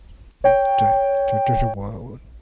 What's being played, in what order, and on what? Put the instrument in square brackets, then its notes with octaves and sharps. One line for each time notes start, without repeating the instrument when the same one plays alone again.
[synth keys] C#5 G5